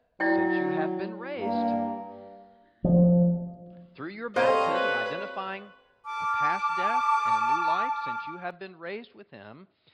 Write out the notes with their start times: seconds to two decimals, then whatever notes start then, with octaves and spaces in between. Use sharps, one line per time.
0.20 F#3 E4 D5 G5
1.38 G2 A#3
2.84 F3
4.36 G3 C4 A4 C5 C#5 D#5 F5 A#5
4.72 B4
6.05 A5 D6 F6